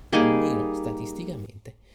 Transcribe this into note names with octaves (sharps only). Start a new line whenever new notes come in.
G3 A#3 D#4 G#4